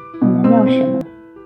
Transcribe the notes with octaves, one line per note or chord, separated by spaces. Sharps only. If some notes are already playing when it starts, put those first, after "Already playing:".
B2
C4
C4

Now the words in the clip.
问他要什么。